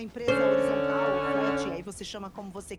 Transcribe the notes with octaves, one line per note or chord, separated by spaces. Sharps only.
D3 C#4 C5